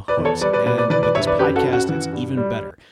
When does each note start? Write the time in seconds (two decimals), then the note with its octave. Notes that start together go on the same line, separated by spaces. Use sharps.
0.08 B4 D5
0.17 E2
0.25 A4 C#5
0.41 G3 B4 D5
0.53 B4 D5
0.65 B2 B4 D5
0.78 B4 D5
0.90 E3 B4 D5
1.03 B4 D5
1.15 G2 C#5 E5
1.27 B4 D5
1.39 F#2 G4 B4
1.56 F#4 A4
1.64 F#2
1.73 F#4
1.89 E3
2.13 G2
2.37 G3